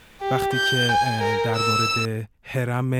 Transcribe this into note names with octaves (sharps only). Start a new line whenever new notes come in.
G4
G6
G#5
A#4
E6